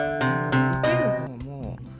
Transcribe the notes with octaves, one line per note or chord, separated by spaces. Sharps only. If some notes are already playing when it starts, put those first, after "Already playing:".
Already playing: D3 E5
C3
C3
B2 D#5